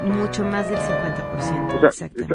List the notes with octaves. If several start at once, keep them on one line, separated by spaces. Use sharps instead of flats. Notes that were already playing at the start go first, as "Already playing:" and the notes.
Already playing: B1 D5
B2
E1 E5
D#5
D#2 D3 D5
D5
F#1
E2 C#3 E3
C#5